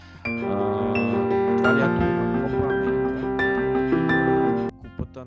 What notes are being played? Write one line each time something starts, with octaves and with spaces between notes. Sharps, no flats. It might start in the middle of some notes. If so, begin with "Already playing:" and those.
A#2 D7
G3
G3
A#2
A#2 E7
G3
G3
A#2
A#2 F6
F3
F3
A#2
C3
G3
G3 G6
C3
C3
G3
G3 A6
C3
C3
E3
C3 A6
G3
A#2